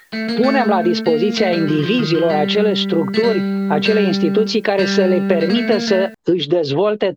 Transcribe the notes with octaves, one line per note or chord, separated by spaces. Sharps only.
A3
A#3
A3
A#3
A3
G3
F3
D#3
F3
D#3
F3
G3
A3
G3
G3
G3
G3
A#3
A3
A#3
A3